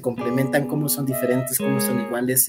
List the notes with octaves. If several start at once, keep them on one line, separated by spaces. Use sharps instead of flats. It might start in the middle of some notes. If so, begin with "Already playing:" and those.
B3 G#4 D5
D#5 E5
G#3 G#4 A#4 C#5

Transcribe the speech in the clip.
complementan, cómo son diferentes, cómo son iguales,